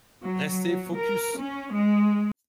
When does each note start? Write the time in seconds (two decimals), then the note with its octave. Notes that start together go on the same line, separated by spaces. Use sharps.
0.23 F#3
0.69 F#3
0.97 A#4
1.37 C#4
1.75 G#3